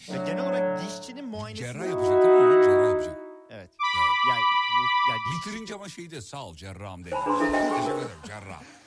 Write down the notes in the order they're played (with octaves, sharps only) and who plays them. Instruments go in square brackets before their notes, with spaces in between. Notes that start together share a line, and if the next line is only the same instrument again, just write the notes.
[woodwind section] A2 D3 F#3
[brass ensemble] D#4 E4 F#4
[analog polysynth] B5 D6
[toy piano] C5 G#5 A5 B5
D4 G#4 B4 G#5 A#5 C6
D4 E4 G#4 A4 E5
F#4 C5 D#5 E5 G5 G#5
G4 G#4 G5 G#5
A#4 C5